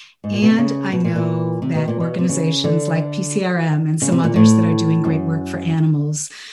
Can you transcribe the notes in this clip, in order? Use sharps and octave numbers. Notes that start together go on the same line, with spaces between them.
G#2
A#2
B2
C3
C#3
B2
A#2
A#2
C3
B2
A#2
B2
C3
C#3
D3
C#3
C3
A#2
A2
F#2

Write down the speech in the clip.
And I know that organizations like PCRM and some others that are doing great work for animals